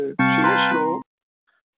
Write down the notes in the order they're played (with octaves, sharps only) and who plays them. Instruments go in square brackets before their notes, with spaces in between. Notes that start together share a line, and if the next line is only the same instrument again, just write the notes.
[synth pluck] C3 G3 C4 [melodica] F5 G5 A5 [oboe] C#6
[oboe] B4 [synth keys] A#5 C6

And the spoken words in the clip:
שיש לו,